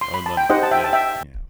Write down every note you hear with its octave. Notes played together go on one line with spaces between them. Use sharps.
C6
B5
A5
G5
D#4 G4 C5 D#5 F#5
A5
E5 G5
A5
E5 G5